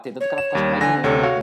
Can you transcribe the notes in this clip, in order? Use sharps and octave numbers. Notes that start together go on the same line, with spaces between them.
C#5
E7
D#2 G3
D3 G#5 A#6
D2 C3 A4 C#5
F#4 C#5 F5